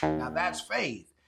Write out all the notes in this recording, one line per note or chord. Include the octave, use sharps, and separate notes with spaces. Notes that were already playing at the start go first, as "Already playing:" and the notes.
D#2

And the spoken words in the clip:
Now that's faith.